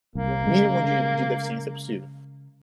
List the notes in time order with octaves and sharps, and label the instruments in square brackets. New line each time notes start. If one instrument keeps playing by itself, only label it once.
[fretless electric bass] C2 [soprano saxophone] A#3
[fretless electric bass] C#3 G3 G#3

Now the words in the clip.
o mínimo de, de deficiência possível.